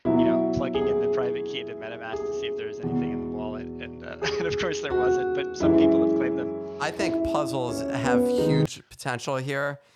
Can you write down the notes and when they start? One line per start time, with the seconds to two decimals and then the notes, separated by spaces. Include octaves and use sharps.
0.05 B2 F#3 E4
0.74 G#4
2.13 G#4
2.83 E2 B2 G#3
4.21 G#4
4.90 F#4
5.60 F#2 E3 G#3 E4
6.99 E4
7.69 C#4
8.04 B3
8.37 D#3 G#3 D#4